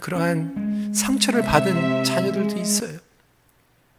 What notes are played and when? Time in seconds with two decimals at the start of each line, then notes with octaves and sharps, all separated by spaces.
0.16 C#4
0.56 G#3
1.34 C3 E5
2.26 G#3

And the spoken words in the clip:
그러한 상처를 받은 자녀들도 있어요.